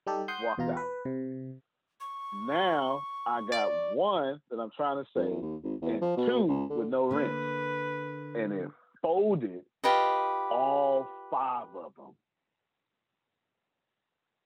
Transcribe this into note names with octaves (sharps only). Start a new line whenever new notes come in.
G3 D#4 G4 A4
F#5 C6 D#6 G6
E2 B2 F4 A#5
B4
C3
C#6
D5
F2
E2
D#2
G#1
E2
F3
B2
C#2
D3
D3 A#3 B4
F4 G4 B4 D#5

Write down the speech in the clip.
walked out. Now I got one that I'm trying to save and two with no rents. And it folded all five of them.